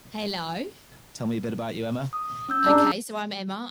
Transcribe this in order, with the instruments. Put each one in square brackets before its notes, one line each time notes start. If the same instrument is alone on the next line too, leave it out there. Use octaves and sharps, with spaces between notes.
[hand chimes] D#6
C#4 E6 G6
[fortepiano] D4 [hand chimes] G#4 A#5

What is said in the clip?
Hello. Tell me a bit about you, Emma. Okay, so I'm Emma.